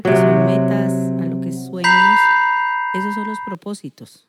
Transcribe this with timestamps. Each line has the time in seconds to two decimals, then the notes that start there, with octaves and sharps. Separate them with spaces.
0.05 C3 F#3
1.84 A#5 B5 G6 B6 C7 F7